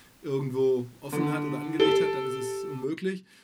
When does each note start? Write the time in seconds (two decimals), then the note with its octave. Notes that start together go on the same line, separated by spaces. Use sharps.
1.12 D3
1.80 G4 A4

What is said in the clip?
irgendwo offen hat oder angelegt hat, dann ist es unmöglich.